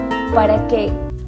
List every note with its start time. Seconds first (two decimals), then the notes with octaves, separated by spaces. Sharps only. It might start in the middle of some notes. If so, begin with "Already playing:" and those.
Already playing: A#3 C4 E5
0.11 A#5
0.32 D4 A#4
0.54 F5
0.76 D4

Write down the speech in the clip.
para que